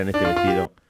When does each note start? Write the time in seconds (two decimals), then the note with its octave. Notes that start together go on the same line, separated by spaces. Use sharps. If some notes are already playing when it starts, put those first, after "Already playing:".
0.14 D4
0.25 F4
0.36 F4
0.47 G4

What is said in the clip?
en este vestido,